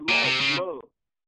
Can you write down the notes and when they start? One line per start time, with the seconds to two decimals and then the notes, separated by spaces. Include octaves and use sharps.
0.09 A#2
0.24 C3
0.40 C#3